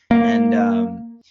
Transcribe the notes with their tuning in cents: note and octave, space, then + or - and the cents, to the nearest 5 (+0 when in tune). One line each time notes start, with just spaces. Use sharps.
A#3 -5